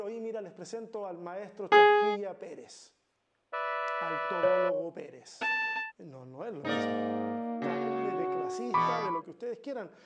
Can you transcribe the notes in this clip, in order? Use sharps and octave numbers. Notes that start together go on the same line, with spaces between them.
G#4
B4 D5 E5
C#5
A5
G#2 A#3 D#4 A#4 D5
C#3 F#4
E2 B2 B3 B5 C#6 D6